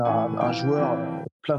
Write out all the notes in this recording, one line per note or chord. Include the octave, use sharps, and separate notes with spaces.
A2 E3 A3 F#5 G#5
F2 C3 E3 F5 G5
F2 C3 E3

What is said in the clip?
un, joueur euh, plein